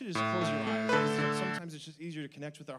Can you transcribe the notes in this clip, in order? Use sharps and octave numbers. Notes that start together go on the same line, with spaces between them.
A2
A3
A3
B4
D3 A4
D3